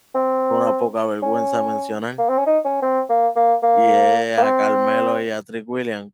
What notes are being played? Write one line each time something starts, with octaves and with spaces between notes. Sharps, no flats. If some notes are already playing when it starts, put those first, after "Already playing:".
C4
C#4
A#3
C4
C#4
D#4
C#4
C4
A#3
A#3
A#3
A#3
C4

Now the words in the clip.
fue una poca vergüenza mencionar. Y es a Carmelo y a Trick Williams.